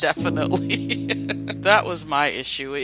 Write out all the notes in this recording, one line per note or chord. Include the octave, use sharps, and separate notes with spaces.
A2 E3 G#3 C#4 E4